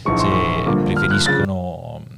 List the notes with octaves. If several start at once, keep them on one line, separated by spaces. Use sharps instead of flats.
A#1 G#2 E3 G#3 C#6
C6
C#6
G2 D3 F3 A#3 D6
F6
F#6
C#3 F3 A6